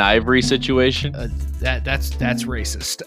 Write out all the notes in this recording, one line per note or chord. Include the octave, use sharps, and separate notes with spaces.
E2
C#3 A3 B3
E2
C#3
C#2
C#2
C#2
B2 A#3 C4
C#2